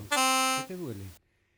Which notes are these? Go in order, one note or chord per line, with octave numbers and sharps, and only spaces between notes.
D4
C4